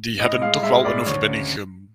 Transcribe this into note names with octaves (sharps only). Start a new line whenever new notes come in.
A2 D#5
G#3 F5
G#3 E5
A2 D5
D2 C#5
C#3